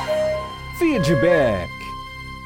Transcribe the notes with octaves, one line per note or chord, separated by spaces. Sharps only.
D#5
C#5